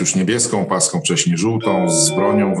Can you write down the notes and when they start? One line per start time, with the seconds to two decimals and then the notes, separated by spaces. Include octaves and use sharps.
1.60 E4 F4 C#5 D5 A#5
2.06 F#4 D5 G5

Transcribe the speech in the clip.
już niebieską paską, wcześniej żółtą, z bronią w